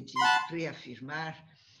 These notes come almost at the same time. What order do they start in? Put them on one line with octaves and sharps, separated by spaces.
C6 B5 F#5 A5